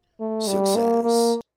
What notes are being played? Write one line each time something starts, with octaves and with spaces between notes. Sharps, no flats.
A3
G3
A#3
A#3